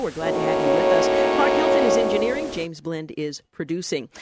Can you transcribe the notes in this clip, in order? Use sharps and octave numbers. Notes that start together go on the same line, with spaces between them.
A2 A#3 C#4 D#4 F#4 C#5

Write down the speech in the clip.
We're glad to have you with us. Clark Hilton is engineering, James Blend is producing.